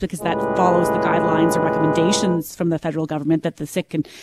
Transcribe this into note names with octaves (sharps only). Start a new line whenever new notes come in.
C#2 A2 G3 G#3 B4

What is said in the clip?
because that follows the guidelines or recommendations from the federal government that the sick and